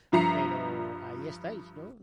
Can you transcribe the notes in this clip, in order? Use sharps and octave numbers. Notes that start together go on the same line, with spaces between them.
G2 F3 E5 A#5 C7 C#7